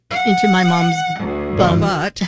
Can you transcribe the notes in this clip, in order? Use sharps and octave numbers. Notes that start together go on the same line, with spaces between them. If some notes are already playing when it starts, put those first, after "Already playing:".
F#5
D2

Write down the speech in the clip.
into my mom's bum, But-